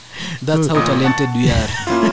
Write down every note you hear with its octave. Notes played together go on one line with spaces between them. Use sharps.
A1 A#2 D#5 D#6
F#5 A5 C#6 A6
A#3 C#4 E4 F4